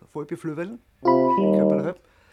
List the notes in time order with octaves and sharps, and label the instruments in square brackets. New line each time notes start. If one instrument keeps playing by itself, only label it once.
[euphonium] C3 [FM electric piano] F4 B5
[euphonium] D#2 [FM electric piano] G3